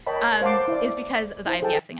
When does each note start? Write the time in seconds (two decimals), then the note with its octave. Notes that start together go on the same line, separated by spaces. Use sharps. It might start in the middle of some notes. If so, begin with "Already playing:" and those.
0.07 A#4 C#5 D#5 G5 A5 B5
0.41 C5 F5 F#5 A5 C6 D6
0.68 E4 D5
1.46 E4 C5
1.62 G#4 A4 G5 A5